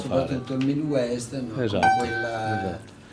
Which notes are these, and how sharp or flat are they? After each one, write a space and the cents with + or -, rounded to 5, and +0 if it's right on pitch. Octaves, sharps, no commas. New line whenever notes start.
G5 -35